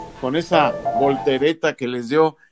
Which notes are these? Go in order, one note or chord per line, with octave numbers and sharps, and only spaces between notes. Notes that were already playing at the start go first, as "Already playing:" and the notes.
Already playing: A5
D5
D5
F5
F5
G5
A5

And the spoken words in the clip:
con esa voltereta que les dio